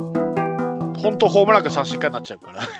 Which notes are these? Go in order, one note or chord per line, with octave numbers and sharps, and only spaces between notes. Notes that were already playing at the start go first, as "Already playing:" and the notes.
Already playing: E3
B3 E4
E3 G4
B3
E3
B3
E3
B3
E3
B3